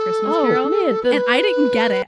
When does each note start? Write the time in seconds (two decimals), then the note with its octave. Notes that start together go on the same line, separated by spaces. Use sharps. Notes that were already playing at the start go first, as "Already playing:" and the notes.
Already playing: A4
1.03 B4